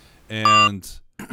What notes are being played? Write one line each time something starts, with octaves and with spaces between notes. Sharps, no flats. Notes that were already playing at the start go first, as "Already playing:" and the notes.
D6